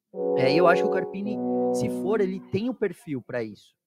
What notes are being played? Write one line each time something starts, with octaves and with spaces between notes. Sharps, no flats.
F#3 C#4 G#4 B4
B2 F#3 B3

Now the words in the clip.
É, eu acho que o Carpini, se for, ele tem o perfil para isso.